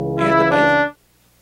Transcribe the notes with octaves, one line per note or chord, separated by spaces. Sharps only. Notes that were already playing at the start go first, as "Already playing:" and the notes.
Already playing: C#2 C#3 E3
E4
D4